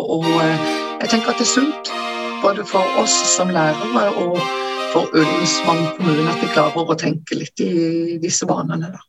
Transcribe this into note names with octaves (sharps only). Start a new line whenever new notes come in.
A#3 D#4 G4 A#5
G5
A#3 G4 F5
D#5
A#3 F4 D#5
C4 F4
D#5
A#3 F4
C4 G4 C5
D#5
C4 D#4 G4 C5
D#5
A#3 G4
F5